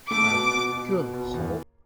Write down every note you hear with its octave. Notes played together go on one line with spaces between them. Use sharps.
A3 D6
B2
B2
B2
B2
B2
E2